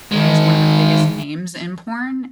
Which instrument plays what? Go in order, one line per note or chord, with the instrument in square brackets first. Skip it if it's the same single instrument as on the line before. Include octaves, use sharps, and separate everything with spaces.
[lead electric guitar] D#3 G#3